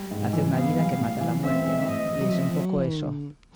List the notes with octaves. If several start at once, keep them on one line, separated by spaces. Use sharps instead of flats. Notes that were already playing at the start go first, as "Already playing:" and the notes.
Already playing: G3
G#2
E3
B3 F5
G3
A2
E3
C4 E5
G#3
A2 D#5
E3
C4 E5